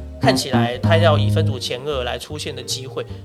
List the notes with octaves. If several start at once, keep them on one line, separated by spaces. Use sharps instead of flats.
C3
A#2
G#2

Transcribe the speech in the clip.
看起来他要以分组前二来出现的机会，